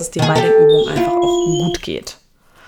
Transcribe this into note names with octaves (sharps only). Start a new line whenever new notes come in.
D#3 G#4
G4 A4
E4 F4